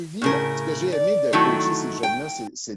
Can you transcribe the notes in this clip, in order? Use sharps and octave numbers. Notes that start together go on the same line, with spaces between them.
A2 C#3 A#4
D5
D#3 F#3 A3 E4
G5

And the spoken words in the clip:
vie là. Ce que j'ai aimé de coacher ces jeunes-là, c'est